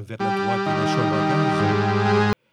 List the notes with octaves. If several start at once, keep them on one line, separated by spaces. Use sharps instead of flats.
G3
D#3
G3
G#2
G#3